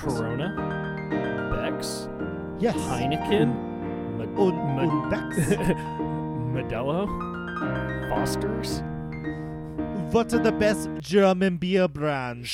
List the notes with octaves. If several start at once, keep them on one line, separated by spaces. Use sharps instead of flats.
D#2 D#3 G3 A#3 D#4
F6
A#6
G6
D#2 D#3 G3 A#3 D#4 D#6
G6
G6
C7
C3 G3 A#3 D#4 A#6
G6
F6
D#6
C3 G3 A#3 D#4
F2 D#3 G3 A#3 F6
F2 D#3 G3 A#3 A#5
G5
F5
G5
A#5
G2 F3 A#3 G5
G2 F3 A#3
C3 D#3 A#3 D#4 A#5
F5
G5
A#5
C3 D#3 A#3 D#4 C6
F6
G6
A#6
D#2 D#3 A#3
A#5
A#5
D#2 D#3 A#3
F2 F3 A#3
F2 F3 A#3 C6
D#6
F6
G6
D#6
C2 C3 G3 C4 D#4 F6
G6
A#6
G6
C2 C3 G3 C4 D#4 G6
D#2 D#3 A#3
C7
D#2 D#3 A#3 A#6
D#2 D#3 A#3 D#4
D#2 D#3 A#3 D#4 G6